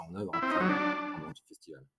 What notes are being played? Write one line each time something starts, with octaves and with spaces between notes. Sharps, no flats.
E4
C4
D#4
F#3
D4